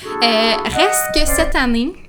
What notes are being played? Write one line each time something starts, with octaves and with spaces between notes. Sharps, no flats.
A#3 D4 E4 F#4 G#4 A4
D#5 F#5
C4 C#4 C5 D5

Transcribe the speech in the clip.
Euh, reste que cette année,